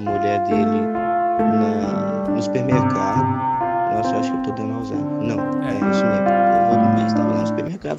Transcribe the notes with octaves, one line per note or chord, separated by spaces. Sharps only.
F4
A3
F4
A3
G3
D4
C3
C3
F4
C4
C4
D3
C4
G3
F4
A2
D4